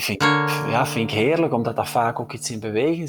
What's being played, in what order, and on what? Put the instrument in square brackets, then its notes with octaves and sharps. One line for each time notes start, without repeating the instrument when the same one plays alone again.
[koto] D3 A#3 C#5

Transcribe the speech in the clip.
Vind, ja, vind ik heerlijk, omdat dat vaak ook iets in beweging